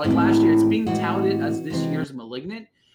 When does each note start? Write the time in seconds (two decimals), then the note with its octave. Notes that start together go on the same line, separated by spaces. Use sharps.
0.04 A2 E3 G#3 C4 E4
0.87 A2 E3 G#3 C4 F#4
1.70 C3 E3 G#3 C4